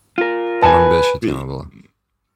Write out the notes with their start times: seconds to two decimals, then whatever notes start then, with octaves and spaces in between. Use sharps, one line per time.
0.18 F4 A#4
0.62 B4 G#5 A5